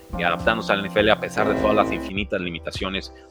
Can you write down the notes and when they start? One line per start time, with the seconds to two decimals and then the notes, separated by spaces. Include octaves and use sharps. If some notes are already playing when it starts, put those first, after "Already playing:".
0.13 F3 C4 D4 F4
1.36 A1 A2 G#3 C4 E4 B4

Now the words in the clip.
adaptándose al NFL a pesar de todas las infinitas limitaciones